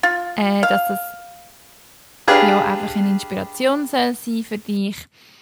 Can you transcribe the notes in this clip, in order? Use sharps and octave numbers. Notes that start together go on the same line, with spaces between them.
F4
F5
D4 G4 G#4 B4 F5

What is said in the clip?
äh, dass das ja einfach eine Inspiration soll sein für dich.